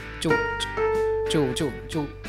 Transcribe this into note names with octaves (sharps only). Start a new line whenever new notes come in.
A#4
A4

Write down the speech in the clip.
就就就就